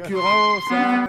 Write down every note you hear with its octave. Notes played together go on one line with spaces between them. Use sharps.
C6
B3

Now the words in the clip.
Concurrent, Ils, ça.